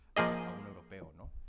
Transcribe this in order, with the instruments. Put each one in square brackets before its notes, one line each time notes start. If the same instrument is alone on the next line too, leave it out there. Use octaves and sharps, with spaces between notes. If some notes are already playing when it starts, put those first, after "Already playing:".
[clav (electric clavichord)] F3 A#3 G#4 D#5